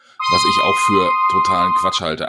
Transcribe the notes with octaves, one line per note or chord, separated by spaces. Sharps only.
C6 D#6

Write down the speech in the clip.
was ich auch für totalen Quatsch halte.